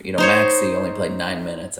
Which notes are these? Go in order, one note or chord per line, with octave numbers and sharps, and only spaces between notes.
D#4 C5 C#5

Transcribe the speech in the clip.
You know Maxey only played nine minutes.